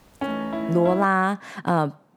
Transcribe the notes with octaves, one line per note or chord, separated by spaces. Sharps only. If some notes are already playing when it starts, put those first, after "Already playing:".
E3 A3 C#4 D#4
E4
E4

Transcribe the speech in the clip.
罗拉呃